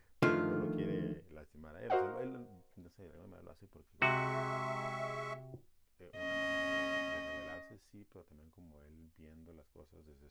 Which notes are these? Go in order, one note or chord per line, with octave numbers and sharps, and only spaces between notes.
D3 D#3 F3 A3 F4
F#4 A#4 C5 D#5 F5 F#5
C3 G#3 F#4 E5 C#6
C#4 D#5